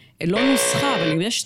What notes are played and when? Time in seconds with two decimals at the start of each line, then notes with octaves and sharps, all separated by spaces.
0.36 B4 C#5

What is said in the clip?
לא נוסחה, אבל אם יש